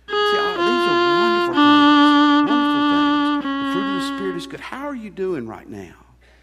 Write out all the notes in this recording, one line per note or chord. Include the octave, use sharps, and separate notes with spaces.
G#4
F4
D4
D4
C#4